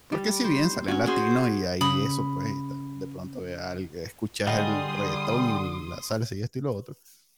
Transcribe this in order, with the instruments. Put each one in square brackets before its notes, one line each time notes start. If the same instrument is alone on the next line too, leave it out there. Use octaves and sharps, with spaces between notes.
[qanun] G3
C5
C#4 F#4
F#4 G#4 C5
[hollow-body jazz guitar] C#3 [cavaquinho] B5 D#6
[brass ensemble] D3 [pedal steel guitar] G3 G#4 [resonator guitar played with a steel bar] D#5 F5 F#5 [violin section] C6 D#6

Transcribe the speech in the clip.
Porque si bien salen latinos y ahí eso, pues de pronto escuchas el reggaetón y la salsa y esto y lo otro.